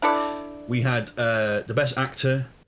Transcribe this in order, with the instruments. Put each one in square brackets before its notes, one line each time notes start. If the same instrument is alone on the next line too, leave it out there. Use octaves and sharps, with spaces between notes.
[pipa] D4 E4 A4 D5